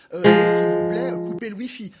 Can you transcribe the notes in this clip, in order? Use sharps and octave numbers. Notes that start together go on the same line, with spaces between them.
F3 G#3